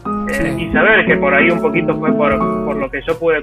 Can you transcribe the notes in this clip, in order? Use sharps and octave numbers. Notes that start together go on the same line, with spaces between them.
G#3 D#6
E3
A3
F#3
A3 E6
D#3
A3
D#6
F#3 C#6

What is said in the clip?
eh, y saber que por ahí un poquito fue por, por lo que yo pude